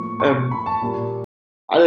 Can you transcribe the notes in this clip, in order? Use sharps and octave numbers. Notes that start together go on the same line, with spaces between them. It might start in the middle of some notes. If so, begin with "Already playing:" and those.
Already playing: A2 F3 A#3 C#6
C#6
B5
A5
A#2 G3 A#3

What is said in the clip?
ähm, alle